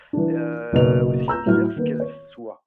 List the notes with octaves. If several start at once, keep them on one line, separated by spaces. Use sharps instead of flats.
E3 D4
F#1 B2 D#4 F7
A#5 E6 G6
A2 F#3 E4 F#4 F6
D#3 A#3 B3
C#5